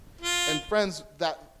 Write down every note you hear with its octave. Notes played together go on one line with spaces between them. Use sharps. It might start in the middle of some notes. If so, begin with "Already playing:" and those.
F4